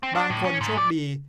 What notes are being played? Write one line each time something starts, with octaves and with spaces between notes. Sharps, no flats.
C4
D4
A2
C#4
G#2
D5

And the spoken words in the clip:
บางคนโชคดี